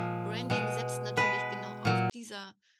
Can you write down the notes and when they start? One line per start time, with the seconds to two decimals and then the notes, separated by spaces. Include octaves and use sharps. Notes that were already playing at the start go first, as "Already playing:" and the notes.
Already playing: A#2 F3 G#3
0.50 B2 G#3
1.17 B2 G#3 B4
1.85 A#2 F#3